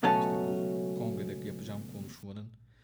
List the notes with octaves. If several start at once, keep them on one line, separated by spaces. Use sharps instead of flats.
C#2 B2 F#3 A3 C#4 A5